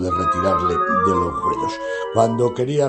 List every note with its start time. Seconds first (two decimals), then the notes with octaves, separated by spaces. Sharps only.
0.09 E4 D#6
0.25 C5
0.34 D#6
0.44 A4
0.51 E6
0.60 F#4 D#6
0.78 C#5
0.87 D6
0.96 A#4
1.13 C#4 C6
1.26 D6
1.31 A4
1.40 C6
1.48 E4
1.53 B5
1.66 C#5 B5
1.84 A#4
2.01 G4
2.18 D#4
2.36 A4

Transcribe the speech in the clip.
de retirarle de los ruedos. Cuando quería